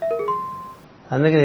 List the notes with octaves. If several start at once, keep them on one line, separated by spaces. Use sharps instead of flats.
E5
A#4
G#4
C6